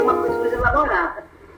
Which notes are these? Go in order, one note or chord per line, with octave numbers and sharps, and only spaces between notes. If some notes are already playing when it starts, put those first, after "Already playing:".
Already playing: D#4 G#4 A#4
F4
A#4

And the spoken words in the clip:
uma coisa mais elaborada.